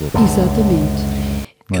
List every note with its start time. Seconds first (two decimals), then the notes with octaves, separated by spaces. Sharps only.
0.14 C#2 F#2 D3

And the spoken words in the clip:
outros. Exatamente. Não